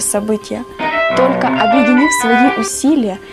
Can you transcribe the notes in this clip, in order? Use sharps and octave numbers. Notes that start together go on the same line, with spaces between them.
D#4
E5
B1
C3
F5
D4
B5
B3
G4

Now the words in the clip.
события. Только объединив свои усилия,